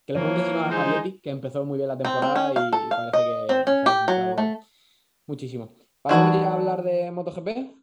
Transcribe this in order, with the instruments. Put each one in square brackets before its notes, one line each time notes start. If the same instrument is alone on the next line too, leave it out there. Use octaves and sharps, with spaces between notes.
[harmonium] E3 [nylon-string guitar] F3 [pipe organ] A#3 [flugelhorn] C#5
[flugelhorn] G#3 [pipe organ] D#4 C5
[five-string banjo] C4
C4
C#4
F5
A4
F5
D#5
C4
C#4
G4
F#3
A3
[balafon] E3 D#4 [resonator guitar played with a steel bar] A3 B4 [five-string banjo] D4 F#4 G#4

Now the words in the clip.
Que le pregunte si no a, Vietti, que empezó muy bien la temporada y parece que se ha desinflado muchísimo. Pasamos ya a hablar de MotoGP.